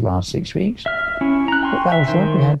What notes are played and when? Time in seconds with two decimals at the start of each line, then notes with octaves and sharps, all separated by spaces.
0.86 E5 F6
1.21 C#4 E4
1.48 A#5 F#6
1.63 G5 G#5 C6 C#6
1.92 E5
2.08 D#3 C5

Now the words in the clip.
the last six weeks. But that was what we had